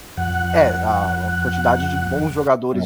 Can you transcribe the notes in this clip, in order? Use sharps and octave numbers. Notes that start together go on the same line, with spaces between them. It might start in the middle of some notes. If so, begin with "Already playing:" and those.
F2 F#5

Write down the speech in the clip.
É, a quantidade de bons jogadores, é.